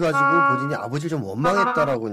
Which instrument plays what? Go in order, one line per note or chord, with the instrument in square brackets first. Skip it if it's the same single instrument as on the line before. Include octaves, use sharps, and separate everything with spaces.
[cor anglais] C#4
B3
A#3
B3
A#3